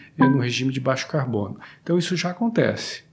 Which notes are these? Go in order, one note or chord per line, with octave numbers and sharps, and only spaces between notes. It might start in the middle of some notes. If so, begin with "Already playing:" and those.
E3 C4 B5 G6